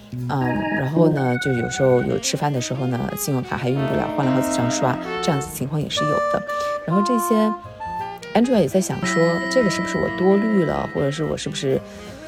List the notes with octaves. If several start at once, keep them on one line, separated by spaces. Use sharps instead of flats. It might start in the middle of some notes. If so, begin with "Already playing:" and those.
B2
D#4 G#5 A#5
D#3 F3 D#4
F#5
A3 D#4
C4 E5 F5
F#4 A4
D5
D5
F4
A5
F#3 E4 E6 A#6 B6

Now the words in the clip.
嗯，然后呢，就有时候有吃饭的时候呢，信用卡还用不了，换了好几张刷，这样子情况也是有的，然后这些 Andrea 也在想说，这个是不是我多虑了，或者是我是不是？